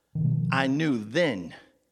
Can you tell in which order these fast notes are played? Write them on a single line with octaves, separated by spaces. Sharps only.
D#3 B2 G#3 F3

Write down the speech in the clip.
I knew then